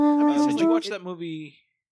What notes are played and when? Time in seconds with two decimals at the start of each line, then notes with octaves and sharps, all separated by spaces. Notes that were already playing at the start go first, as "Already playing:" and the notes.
Already playing: D4
0.58 E4